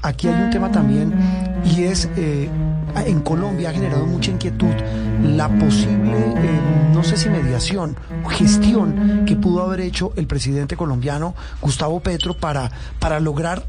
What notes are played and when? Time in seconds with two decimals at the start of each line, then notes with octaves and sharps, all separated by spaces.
0.24 A#3
0.69 G#3
1.11 F#3
1.55 F3
1.99 E3
2.43 D#3
2.87 D3
3.30 C#3
3.74 C3
4.18 A2
4.61 A2
5.05 A2
5.48 G#2
5.78 A2
6.06 A#2
6.36 E3
6.65 D#3
6.94 E3
8.10 E3
8.39 G#3
8.69 G3
8.97 G#3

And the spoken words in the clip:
aquí hay un tema también y es en Colombia ha generado mucha inquietud la posible, eh, no sé si mediación, gestión que pudo haber hecho el presidente colombiano Gustavo Petro para, para lograr